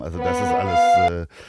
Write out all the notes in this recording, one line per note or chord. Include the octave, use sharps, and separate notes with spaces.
B3
F5